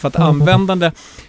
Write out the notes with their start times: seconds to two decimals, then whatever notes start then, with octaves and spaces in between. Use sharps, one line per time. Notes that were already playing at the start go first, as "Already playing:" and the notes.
0.18 E3
0.27 D#3
0.40 D3
0.52 B2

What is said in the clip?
för att användande